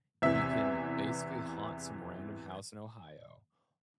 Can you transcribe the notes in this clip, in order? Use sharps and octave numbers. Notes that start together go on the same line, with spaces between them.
E2 C3 E3 E5